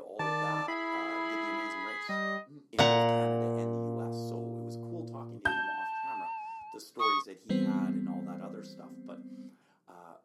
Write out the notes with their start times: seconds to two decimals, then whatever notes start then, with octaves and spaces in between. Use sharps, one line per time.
0.19 D#3 D5 A5
0.68 E4 G#4 B5
2.09 G3 D#5
2.79 A#2 F#5 A#5
5.45 A5 G6
6.99 C#6 D#6
7.49 E3 G3 B3 C4 C5